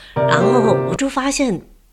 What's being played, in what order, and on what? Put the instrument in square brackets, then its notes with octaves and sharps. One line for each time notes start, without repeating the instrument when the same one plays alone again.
[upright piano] C3 A#4 D5
A#3
G4 C5
A#3
G4
C3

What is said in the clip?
然后我就发现，